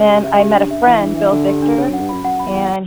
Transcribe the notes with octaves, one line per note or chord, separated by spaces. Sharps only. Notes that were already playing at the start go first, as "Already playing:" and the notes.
Already playing: C#3
G4
E5
G4
D4
E5
E3 E5
D4
E5
D3 D4
G4
D4
C#3 C#5
F#2 F#5
G2
F#2 B5
F#2 F#5
B5
E2
F#5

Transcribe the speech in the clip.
then I met a friend, Bill Victor, and